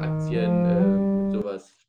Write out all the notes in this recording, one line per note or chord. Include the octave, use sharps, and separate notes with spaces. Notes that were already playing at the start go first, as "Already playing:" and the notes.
Already playing: D#3
F3
G3